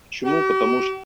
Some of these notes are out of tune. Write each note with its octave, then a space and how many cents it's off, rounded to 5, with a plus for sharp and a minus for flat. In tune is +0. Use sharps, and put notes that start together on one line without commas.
G4 -45